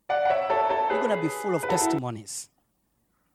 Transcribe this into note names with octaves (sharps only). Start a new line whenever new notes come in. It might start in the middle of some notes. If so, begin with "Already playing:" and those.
D5 F#5
F#5
C#5 E5
A4 C#5
A4 C#5
G#4 B4
B4
F#4 A4
E4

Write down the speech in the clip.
you're going to be full of testimonies.